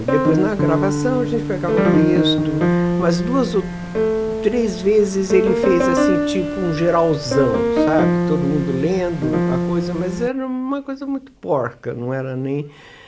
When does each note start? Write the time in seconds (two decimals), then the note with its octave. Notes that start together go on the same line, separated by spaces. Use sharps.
0.08 C4
0.25 D#3
0.59 D3
1.68 A3
1.77 G3
1.85 F3
1.94 D#3
2.16 D#3
2.38 D#3
2.61 F3
3.95 A3
5.30 A3
5.46 A#3
5.63 C4
5.80 C4
5.97 D4
7.31 C4
7.54 A#3
7.76 D#4
7.99 F3
9.22 D#3
9.33 F3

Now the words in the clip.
E depois na gravação a gente pegava o texto, mas duas três vezes ele fez assim, tipo um geralzão, sabe? Todo mundo lendo a coisa, mas era uma coisa muito porca, não era nem.